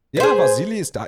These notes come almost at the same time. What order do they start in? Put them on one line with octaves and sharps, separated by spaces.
B4 C5 G#4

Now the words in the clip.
Ja, Vasili ist da.